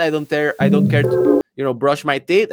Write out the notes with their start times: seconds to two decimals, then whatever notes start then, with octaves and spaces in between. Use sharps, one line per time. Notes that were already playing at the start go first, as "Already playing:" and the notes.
0.61 D3 E3 G3 G#3
0.86 B2
1.04 F#4 A4 C5
1.25 D4 F4 G#4 C5